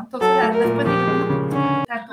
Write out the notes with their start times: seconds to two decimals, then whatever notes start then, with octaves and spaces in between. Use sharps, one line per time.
0.21 F#3 A4
0.42 A3
0.53 A#4
0.64 A#2
0.86 F3 G4
1.07 G#3
1.30 C#3
1.51 D3 C#4